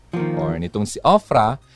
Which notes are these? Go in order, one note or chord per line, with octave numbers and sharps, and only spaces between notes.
D#3 F3 A#3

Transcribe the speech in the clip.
or nitong si Ofra,